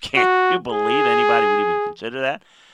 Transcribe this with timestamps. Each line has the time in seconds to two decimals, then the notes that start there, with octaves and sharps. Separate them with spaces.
0.16 F#4
0.72 G#4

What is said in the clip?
Can you believe anybody would even consider that?